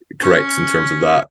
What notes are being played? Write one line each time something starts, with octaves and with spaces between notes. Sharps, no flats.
C#4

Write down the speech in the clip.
correct in terms of that.